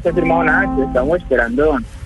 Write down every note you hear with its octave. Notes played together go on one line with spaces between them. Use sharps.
A#1 E3 A3 C4